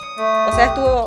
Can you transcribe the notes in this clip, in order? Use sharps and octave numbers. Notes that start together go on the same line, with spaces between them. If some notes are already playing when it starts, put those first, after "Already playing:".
Already playing: D#6
A3
G4